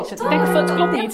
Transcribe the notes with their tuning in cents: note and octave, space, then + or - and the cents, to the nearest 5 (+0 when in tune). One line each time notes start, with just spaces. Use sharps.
F3 +40 G#4 +0 B4 -35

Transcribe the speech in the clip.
is het. Toggle ik denk, het, klopt niet.